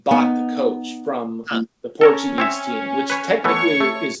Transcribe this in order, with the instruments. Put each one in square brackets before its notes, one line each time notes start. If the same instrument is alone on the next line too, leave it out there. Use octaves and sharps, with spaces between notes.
[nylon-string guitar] B3 D#4
[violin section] C#4 [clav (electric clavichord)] A4 A#4 C#5
[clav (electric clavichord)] C4 C#5 E5
B4 C#5
[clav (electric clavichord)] E3 A3 B3 [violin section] C#5 C#6
[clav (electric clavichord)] A3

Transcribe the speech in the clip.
bought the coach from the Portuguese team, which technically is